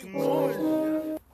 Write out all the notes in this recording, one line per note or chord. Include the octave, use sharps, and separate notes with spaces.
D#3 G3 C#4 B4
D#4